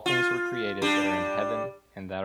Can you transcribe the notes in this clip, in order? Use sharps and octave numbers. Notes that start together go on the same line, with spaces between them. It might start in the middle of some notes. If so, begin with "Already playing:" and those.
F4
G3 D4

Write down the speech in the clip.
things were created that are in heaven and that